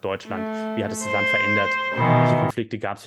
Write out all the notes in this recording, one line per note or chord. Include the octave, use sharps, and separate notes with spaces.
A3
C5
B2 D#3 E3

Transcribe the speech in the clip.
Deutschland? Wie hat es das Land verändert? Welche Konflikte gab es?